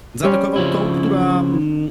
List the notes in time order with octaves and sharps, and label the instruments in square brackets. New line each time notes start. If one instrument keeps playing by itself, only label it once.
[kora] G3 C4 C#4
[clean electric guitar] C#3 F3 E4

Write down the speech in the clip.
zaatakował tą, która, mm,